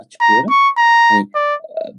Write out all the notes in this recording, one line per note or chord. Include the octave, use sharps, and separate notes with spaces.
A#5
C#6
A#5
D5